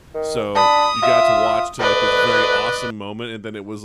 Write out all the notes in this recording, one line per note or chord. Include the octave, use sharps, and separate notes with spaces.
D#3
D4 B5 D#6
F4 E5
D2 B4 D5 D#5